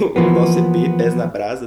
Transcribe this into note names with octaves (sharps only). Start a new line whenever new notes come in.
E3 F3 A#3 B3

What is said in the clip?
o, o nosso EP, Pés na Brasa,